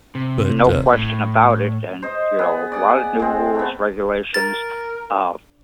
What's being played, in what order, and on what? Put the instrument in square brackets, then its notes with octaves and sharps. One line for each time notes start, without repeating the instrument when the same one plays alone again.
[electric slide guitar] C3
A2
[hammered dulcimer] C5 D#5
B3 G#4
D5 F#5 G#5
G#3 C4
A3 B3
[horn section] A#4 [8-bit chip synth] A6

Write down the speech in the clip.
But no uh, question about it. And you know, a lot of new rules, regulations. Uh,